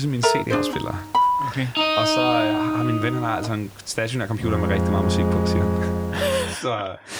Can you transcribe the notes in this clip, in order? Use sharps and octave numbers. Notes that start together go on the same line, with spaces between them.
A4 A#4 E5 A#5
D4 G#4 C5
D#4
B5
D#4 D#5
F2 G#3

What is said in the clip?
som min CD-afspiller. Okay. Og så øh, har min ven, han har altså en stationær computer med rigtig meget musik på, siger han. så,